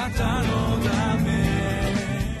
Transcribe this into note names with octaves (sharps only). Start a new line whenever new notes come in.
A#1 D#2 A2 E3 A#3 C#4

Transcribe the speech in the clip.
なたのため